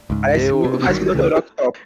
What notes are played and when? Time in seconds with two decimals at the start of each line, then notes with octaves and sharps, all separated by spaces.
0.10 C#2 G#2
0.65 C3
0.87 G1 G2 D#3 F#3
1.14 C#2 C#3 E3 A3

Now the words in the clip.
parece eu... muito mais que o Dr. Octopus.